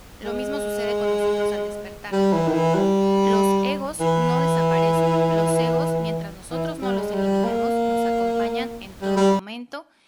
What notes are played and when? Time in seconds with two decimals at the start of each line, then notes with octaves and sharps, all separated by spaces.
0.24 G#3
2.12 G3
2.33 E3
2.48 D#3
2.54 E3
2.75 G3
4.00 E3
6.51 E3
6.82 G3
6.98 G#3
7.13 G3
7.44 A#3
9.02 G3
9.16 G3